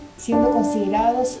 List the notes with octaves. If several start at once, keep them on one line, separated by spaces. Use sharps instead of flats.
D4 D5